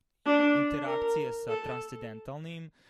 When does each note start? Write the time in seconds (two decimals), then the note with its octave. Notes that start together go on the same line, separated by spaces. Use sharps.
0.26 D4
0.87 A#4
1.48 A4